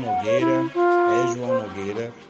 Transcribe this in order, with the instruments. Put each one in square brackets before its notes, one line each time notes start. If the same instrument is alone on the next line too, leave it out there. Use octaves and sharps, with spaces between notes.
[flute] F#5
C#5
E4
F4
C5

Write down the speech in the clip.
Nogueira é João Nogueira